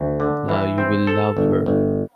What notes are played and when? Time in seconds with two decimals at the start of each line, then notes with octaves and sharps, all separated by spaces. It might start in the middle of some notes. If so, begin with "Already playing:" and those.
Already playing: D2
0.20 D3
0.49 E3
0.78 C4
1.07 A4
1.37 G1
1.66 G1